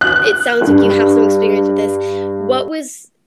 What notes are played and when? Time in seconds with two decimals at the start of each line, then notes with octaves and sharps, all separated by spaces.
0.01 F#6
0.67 G2